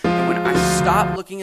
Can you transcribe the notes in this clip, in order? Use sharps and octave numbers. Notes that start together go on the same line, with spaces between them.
F3 G#3 F4
F3
F#4
D2 F3 F4
D2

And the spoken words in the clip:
And when I stop looking